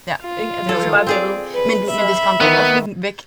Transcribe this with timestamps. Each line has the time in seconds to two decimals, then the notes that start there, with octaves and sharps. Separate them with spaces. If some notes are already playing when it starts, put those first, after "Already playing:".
0.22 F4
0.69 A4
1.07 C4 G#4 D5
1.54 B4
1.89 E5 B5
2.40 D#3 B3